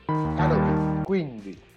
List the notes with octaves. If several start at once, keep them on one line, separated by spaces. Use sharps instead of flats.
D#3 B5
D#2
D#2 A5
G3
D#3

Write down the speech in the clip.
Allora, quindi...